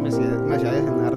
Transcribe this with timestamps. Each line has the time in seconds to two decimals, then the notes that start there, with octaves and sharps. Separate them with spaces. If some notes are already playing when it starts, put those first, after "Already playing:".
Already playing: A#2 C4 E4
0.12 G4 A#4
0.31 G4 A#4
0.50 F4 A4
0.68 E4 G4
0.87 E4 G4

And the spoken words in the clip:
me hacía, me hacía de cenar